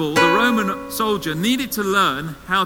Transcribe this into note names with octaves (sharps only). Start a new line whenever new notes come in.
C#4 B4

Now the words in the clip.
all, the Roman soldier needed to learn how